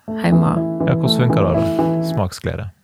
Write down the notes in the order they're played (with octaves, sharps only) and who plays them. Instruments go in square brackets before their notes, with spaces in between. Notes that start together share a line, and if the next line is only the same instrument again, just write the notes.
[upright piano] A3
E3
E4
E3
A3
E3
E4
E3